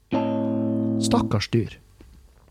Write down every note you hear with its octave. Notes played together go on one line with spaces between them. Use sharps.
A2 C4 C#5 D#5 A5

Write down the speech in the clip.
Stakkars dyr.